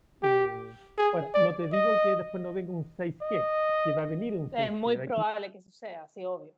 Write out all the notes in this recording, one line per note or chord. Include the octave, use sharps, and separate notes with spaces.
G4
G#4
D5
D#5
D#5